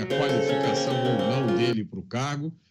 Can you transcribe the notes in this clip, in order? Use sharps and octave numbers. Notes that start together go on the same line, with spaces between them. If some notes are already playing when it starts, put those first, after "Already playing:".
Already playing: F#3
C#3 C5
C#3 A4
C#3 C#4
A#3 C4
C#4
C#3 C4
A#3 C#4
C#3 C4
C#4
F3
F4